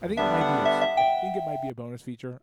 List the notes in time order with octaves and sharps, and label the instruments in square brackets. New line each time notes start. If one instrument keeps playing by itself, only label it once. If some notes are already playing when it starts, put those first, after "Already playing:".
[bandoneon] D3 G3 B3 D4 [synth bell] E5
[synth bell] F#5
E5
E5
G5